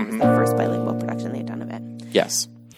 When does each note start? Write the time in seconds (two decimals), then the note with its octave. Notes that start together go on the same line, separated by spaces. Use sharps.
0.21 A#2 A#3 D4 C5 D5 F#5